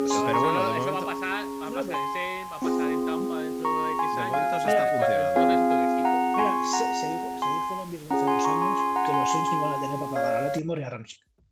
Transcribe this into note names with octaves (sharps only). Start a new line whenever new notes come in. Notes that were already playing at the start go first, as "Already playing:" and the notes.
Already playing: C#4 G#4
G#5 C6
A#5 C#6
G#5 C6
C4 F4 G#4
A#5 C#6
G#5 C6
F5 G#5
D#5 F#5
C#5 F5
C4 F4 G#4 F5 G#5
F5 G#5
F#5 A#5
C#6
G#5 C6
F#5 A#5
G#5 C6
C#4 F4 G#4 F#5 A#5
G#5 C6
A#5 C#6
G#5 C6
G#5 C6
F#5 A#5
G#5 C6
G#5 C6
G#5 C6
C#5 F5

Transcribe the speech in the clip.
Pero, eso, bueno, de eso momento. va a pasar, va a pasar pero- en Saints, va a pasar en Tampa dentro de X De años. momento se está funcionando. En todos equipos. Mira, se, se dijo, se dijo lo mismo hace dos años que los Saints no iban a tener para pagar a Latimore y a Ramsey.